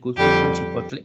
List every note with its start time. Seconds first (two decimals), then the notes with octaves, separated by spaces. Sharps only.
0.17 F2 D3 G3 G4